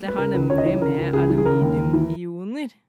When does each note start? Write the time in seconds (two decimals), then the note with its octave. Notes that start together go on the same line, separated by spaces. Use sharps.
0.08 B4
0.18 C#3 A#4
0.34 C#2 B4
0.50 C#2 C#5
0.58 D#5
0.66 E3 C#5
0.82 C#3 A#4
0.98 C#2
1.13 C#2 G#4
1.29 E3
1.38 G#4
1.45 C#3 A#4
1.61 D#2
1.77 D#2
1.93 E3